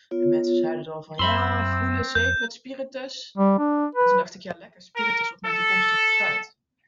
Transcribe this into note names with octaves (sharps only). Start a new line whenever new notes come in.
B3 F4 C#5
F#2 C4 E5 B5 C6 E6
F2 G6
G3
D4
B4
A#4
A4